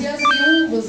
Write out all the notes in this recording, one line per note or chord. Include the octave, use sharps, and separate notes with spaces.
D7
D6
G6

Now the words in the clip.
e as viúvas